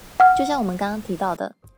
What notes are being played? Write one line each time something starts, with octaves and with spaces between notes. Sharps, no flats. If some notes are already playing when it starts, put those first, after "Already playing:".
F#5 F6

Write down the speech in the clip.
就像我们刚刚提到的，